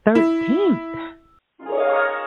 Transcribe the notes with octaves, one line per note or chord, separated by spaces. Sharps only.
E4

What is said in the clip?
13th.